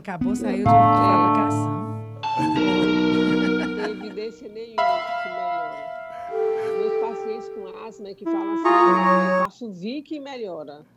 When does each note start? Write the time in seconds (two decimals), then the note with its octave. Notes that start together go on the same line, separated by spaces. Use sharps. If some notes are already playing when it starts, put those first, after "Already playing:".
0.21 B3
0.66 A2 D3 A3 F5 A#5
2.24 A5
2.38 D#2
2.57 B1 A#4
4.78 E5 F5 B5
6.31 G4 A4
8.26 E4
8.65 F4 G#4 A#5 C#6
8.87 F#3
9.03 C#5